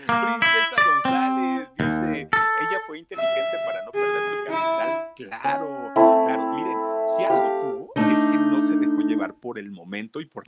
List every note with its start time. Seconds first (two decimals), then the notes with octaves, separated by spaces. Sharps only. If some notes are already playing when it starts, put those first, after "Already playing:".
0.09 A#3
0.42 E4
0.78 D5
1.05 C4
1.80 D#2
2.33 A4
3.15 E5
3.95 G#4
4.50 E4
5.44 C#4
5.96 A3 C4 E4
7.30 G4 F5
7.96 A3 D4 D#4